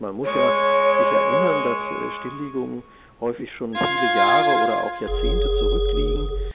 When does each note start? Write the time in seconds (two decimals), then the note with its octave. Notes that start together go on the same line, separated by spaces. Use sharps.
0.24 G#3 C#5 C#6
3.74 F4 G#6
5.07 F#1 G#4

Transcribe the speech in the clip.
Man muss ja sich erinnern, dass äh, Stilllegungen häufig schon viele Jahre oder auch Jahrzehnte zurückliegen.